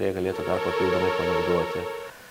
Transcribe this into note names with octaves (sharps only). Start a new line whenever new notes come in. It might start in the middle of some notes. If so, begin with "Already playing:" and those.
A4 A#4 C#5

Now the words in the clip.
jie galėtų dar papildomai panaudoti